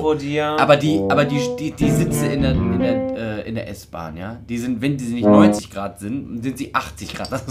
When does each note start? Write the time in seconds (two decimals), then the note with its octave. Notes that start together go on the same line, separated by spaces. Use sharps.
0.83 G2
1.15 B3
1.81 A#1 C3 D#3 A3
2.07 A#2 D3
2.40 D#2
2.54 F#2 A#2
2.80 C4
5.21 G#2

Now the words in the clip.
vor dir. Aber die, aber die, die, die Sitze in der, in der, äh, in der S-Bahn, ja, die sind, wenn die nicht 90 Grad sind, sind sie 80 Grad, dass du